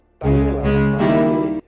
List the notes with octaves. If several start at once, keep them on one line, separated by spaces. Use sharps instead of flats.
C#2 C#3 G#3
C#2 C#3 G#3
D#3 G3 A#3 E4